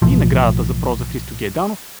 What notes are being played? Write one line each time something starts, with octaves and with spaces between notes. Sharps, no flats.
B1 A2 E3 F3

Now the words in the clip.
и наградата за проза Христо Геданов